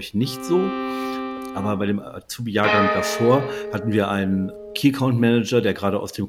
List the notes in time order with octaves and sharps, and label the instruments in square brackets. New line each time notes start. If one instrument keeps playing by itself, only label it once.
[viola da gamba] C4 G4
[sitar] A3 G#4 D#5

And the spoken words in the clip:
ich, nicht so. Aber bei dem Azubi-Jahrgang davor hatten wir einen Key Account Manager, der gerade aus dem